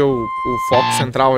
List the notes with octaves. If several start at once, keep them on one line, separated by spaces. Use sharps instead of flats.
C6
A#2 A5